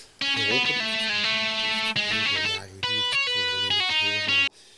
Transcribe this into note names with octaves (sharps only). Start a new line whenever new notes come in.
C#4
C#4
B3
B3
A3
G#3
A3
G#3
A3
C#4
D#4
A4
B4
C#5
B4
G#4
F#4
D#4
C#4